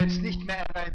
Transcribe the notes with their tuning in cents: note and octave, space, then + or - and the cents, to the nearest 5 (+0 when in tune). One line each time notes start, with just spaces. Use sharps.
F3 +35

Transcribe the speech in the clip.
jetzt nicht mehr in